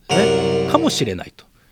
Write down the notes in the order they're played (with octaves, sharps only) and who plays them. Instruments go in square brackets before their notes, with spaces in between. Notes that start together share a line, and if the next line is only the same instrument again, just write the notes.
[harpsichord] C2 F#2 A#4 F#5